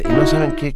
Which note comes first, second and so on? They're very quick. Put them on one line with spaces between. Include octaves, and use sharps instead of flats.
E4 D#4 F#4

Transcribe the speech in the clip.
Y no saben qué